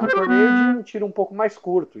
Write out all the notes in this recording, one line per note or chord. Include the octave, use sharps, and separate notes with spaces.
A3
C5
G4
F#4
B3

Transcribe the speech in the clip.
É um torneio de um tiro um pouco mais curto.